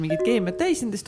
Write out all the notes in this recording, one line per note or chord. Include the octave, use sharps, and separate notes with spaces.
D#5
F#4
A4